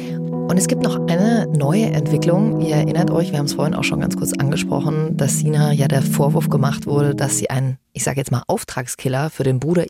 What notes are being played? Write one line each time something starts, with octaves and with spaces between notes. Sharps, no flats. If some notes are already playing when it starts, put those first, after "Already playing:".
Already playing: E3 B3 F#4 B4
E3
B3 F#4 B4
E3
B3 F#4 B4
E3
B3 F#4 B4
D#3
G#3 D#4 F#4 B4
D#3
G#3 D#4 F#4 B4
D#3
G#3 D#4 F#4 B4
D#3
G#3 D#4 F#4 B4
F#3
C#4 E4
F#3
C#4 E4
F#3
C#4 E4
F#3
C#4 E4
D#3
F#3 A3
D#3
F#3 A3
D#3
F#3 A3
D#3
F#3 A3
E2
B2 G#3 D#4 G#4
E2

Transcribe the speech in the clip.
Und es gibt noch eine neue Entwicklung. Ihr erinnert euch, wir haben es vorhin auch schon ganz kurz angesprochen, dass Sina ja der Vorwurf gemacht wurde, dass sie einen, ich sage jetzt mal, Auftragskiller für den Bruder